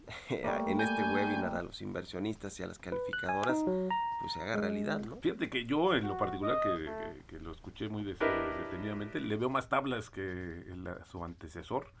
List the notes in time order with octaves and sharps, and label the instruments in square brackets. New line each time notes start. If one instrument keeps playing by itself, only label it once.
[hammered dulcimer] G3 A3 A#3
[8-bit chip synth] G#5 G6
[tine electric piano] B4
F#6
G#5
D#4
F#3
A#5
G#3
[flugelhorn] F#4
D#5
A3
[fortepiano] D4 E4 G4 A#4 B4 D#5